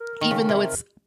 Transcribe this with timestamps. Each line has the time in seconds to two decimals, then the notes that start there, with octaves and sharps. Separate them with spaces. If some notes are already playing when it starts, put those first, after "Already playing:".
Already playing: A#4
0.21 D#3
0.31 C#3
0.49 C3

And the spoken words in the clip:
even though it's